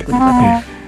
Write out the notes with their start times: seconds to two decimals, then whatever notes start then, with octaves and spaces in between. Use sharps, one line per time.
0.12 B3
0.19 C4
0.31 B3
0.43 A#3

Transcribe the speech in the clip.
る国の方。え